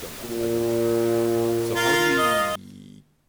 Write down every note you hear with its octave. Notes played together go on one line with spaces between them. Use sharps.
A#2
F4 A#4 F5
D#5